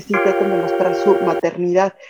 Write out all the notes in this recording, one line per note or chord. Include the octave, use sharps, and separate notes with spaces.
F4 G4 A#4 C#5 F5 G5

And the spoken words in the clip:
sí tratan de mostrar su maternidad.